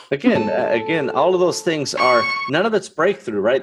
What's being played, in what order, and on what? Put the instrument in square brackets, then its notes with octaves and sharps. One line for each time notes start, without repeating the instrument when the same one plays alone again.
[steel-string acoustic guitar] A4
[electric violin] C#6